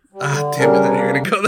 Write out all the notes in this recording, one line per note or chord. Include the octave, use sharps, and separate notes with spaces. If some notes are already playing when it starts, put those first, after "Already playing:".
G3
D3
C#3 G3 C#4 D4 A#4
A#3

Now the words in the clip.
ah damn it i knew you were gonna go